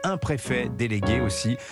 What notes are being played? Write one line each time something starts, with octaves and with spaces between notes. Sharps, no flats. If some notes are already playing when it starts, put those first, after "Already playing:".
Already playing: C#5
C#2 B2 F#3
D#2 C#3 F#3 C#5